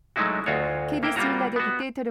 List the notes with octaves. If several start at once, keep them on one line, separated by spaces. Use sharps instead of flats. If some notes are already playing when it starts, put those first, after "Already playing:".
F#3 G#3 A3 D#4 E4 F#4
D2 F4 F#4 C#5
A#3 E4 G5
G3 A#3 F4 F#4 A#5
B3 F#4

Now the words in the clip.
KBS 제일 라디오 빅데이터를